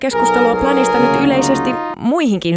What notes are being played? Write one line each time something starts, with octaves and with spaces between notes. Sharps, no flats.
B1 B2 F#3 B3 G#4 A#4
G#4 A#4
D2 C#3 F#3 A#3
D#4 F4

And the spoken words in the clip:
keskustelua Planista nyt yleisesti muihinkin